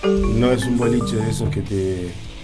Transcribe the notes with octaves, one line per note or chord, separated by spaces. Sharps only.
G3 G4 A4
F4
C4
C4
D3 G#4 A#4
G3
D3
D3